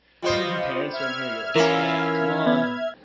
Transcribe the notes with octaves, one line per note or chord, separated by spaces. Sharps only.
G3 B3 F4 C5 D#5
E5 F6 G#6
E3 A#3 C#4 E4 F4 A#4
B3